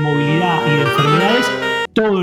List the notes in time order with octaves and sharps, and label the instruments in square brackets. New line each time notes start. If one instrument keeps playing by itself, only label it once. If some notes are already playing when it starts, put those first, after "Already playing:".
Already playing: [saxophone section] A#4
A#2
G3
G3
A#2
A#2
G4
A#2 G#4
G3 A4
A#4
G#3 B4
C3
A#4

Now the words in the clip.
movilidad y de enfermedades, todo